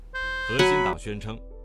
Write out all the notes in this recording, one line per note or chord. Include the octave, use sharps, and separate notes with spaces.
C5
F#3 F#5 G#5 B5